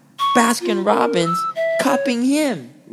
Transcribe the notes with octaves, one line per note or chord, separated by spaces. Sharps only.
C#6
F4
A#4
E6
E5
C#5